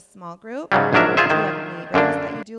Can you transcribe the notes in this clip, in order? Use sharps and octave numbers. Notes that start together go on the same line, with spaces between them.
G#2 C#3 F#3 G3
A#1 G#2 F#3 D4 A#4 E5
F4 G#4 C5 E5
D#3
F#2 D3 A#3 D4